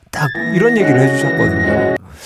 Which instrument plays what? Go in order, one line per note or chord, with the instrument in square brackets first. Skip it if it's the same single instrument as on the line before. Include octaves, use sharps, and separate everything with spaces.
[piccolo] G#6
A6
[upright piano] E3 [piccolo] A#6
[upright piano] G#3 C#4 F#4
E3
G#3 C#4 F#4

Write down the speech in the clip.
딱 이런 얘기를 해주셨거든요.